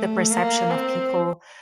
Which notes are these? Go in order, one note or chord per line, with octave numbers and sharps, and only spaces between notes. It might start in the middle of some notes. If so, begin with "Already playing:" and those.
Already playing: A3
A#3
C4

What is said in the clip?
the perception of people